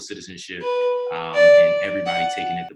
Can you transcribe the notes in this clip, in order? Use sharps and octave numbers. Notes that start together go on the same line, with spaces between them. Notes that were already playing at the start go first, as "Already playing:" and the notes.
B4
D5
F#5